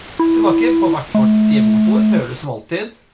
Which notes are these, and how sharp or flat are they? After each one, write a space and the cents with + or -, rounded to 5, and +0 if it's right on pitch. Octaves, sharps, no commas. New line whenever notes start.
E4 +5
A3 -40